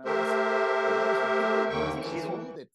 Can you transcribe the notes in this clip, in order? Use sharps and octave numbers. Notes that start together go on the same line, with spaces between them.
A3 G4 A#4 C5 E5
D#2 D3 D#3 A#3 G5 C#6
E3